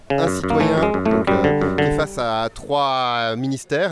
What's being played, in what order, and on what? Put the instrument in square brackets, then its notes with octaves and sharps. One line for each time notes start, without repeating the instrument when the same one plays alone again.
[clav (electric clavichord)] C#3
F#2
F#2
A#3
A2 E3 A3
F#2
G#3
F#2
A2 A3
F#2
F#2 G3
D3
F#2
D3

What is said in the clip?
un citoyen donc, qui est face à trois ministères.